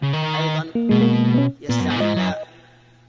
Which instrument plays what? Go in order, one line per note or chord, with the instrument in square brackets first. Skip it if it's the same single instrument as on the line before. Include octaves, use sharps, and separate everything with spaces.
[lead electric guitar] C#3
D#3
[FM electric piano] A#3
[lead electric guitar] B2 [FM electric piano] G#3
[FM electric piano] A#3
B3
C#4
[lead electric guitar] A#2 [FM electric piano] B3
[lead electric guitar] F#2
G#2
A#2
[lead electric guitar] G#2 [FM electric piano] D#5
[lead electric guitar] F#2